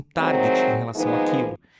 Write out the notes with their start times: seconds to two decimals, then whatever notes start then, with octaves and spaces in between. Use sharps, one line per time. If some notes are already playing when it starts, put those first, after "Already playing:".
0.17 D#3 F#3 G#3 A3 C4
0.96 D#3 F3 G#3 A#3 B3 D#4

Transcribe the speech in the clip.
target em relação àquilo.